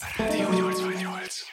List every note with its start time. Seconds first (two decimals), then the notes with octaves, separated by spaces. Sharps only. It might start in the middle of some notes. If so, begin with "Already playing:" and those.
0.19 A3
0.29 D#4
0.39 G3
0.49 F#3